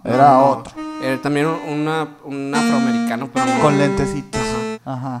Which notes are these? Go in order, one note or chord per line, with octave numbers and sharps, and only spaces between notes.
D4
D#4
D4
A#3
C4
C4
A3
G3
A3